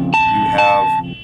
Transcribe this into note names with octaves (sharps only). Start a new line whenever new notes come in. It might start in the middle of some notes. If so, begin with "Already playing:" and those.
Already playing: F2 C#3
A5
A5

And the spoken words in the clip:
You have